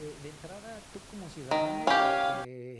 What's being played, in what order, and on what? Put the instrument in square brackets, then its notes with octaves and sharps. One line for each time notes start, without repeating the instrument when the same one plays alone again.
[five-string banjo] D#3
[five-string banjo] C#4 G4 [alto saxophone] F5